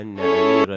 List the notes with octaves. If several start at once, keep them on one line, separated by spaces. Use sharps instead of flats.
C#4 E4 G#4 A4 C#5